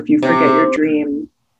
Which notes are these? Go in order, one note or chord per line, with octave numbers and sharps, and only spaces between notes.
C3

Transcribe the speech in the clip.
If you forget your dream,